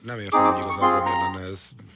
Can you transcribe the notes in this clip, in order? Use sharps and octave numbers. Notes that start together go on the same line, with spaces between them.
C4 D#4 G#4 D6
D6
C#6
C4 F4 G#4 C6
A#5